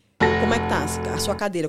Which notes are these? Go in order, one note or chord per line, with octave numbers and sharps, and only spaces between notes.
F1 F#4 A4 A#6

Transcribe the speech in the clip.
Como é que tá a sua cadeira?